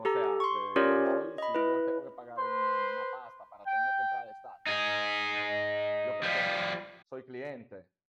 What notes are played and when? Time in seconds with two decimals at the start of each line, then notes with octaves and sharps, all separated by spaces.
0.05 G4 A4 A#5
0.40 C6 C#6
0.76 C#4 F4 G4 A#4 C#5 D5
1.38 D#5 B5
1.55 E4 B4
2.38 B4 C5 C6
3.66 G5
4.67 D#4 G#4
6.23 F3 G3